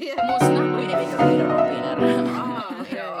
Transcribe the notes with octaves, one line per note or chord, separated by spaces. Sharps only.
F5
F#5
D3 F#3 B3 D#4 G5
E5
D3 F#3 B3 D#4 F5
D#5
E5
B2 G3 B3 E4